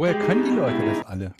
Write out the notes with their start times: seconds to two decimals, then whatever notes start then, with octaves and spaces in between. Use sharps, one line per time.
0.07 G#3 G4
0.23 D#4
0.38 B2
0.52 B2
0.67 G#3 E4
0.82 D#4